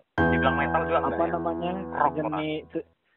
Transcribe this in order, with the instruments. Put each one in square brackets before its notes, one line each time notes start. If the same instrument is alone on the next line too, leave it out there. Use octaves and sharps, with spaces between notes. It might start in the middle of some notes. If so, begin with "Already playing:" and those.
[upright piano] E2 G6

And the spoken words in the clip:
dibilang metal juga enggak Apa ya? namanya? Rock Sejenis se-